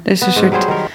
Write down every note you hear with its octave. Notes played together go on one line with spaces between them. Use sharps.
B3
G#2
F#3 G3 G#4 C5
D#3 A#4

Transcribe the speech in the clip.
Dus een soort,